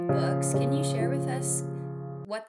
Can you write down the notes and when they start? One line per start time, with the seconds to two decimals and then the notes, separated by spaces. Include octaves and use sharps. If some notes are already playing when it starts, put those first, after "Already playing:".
Already playing: F3
0.09 C#3
0.54 C#3
0.99 F3